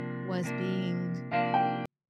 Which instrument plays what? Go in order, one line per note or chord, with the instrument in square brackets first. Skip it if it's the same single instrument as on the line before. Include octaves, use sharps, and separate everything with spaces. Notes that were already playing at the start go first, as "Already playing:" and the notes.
Already playing: [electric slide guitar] C3 F3 A#3 D4
C3 F3 A#3 D4
[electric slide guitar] C3 F3 A#3 D4 [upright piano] F5
[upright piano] G5